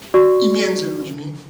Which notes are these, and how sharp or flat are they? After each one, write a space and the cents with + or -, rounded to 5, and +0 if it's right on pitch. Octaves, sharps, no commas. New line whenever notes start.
F#4 +5 D5 +0 C#6 +0